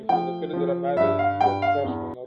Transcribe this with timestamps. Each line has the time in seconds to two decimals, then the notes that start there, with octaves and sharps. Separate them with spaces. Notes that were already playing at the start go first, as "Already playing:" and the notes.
Already playing: A3
0.09 F3 G5
0.53 F3
0.97 G2 E5
1.19 F5
1.40 G2 G5
1.62 F5
1.84 E2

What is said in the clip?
in fondo quelle dell'amare Dio e il prossimo non